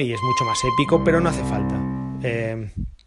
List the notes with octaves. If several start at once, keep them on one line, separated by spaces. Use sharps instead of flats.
C6
C2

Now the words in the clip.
y es mucho más épico, pero no hace falta. Eh,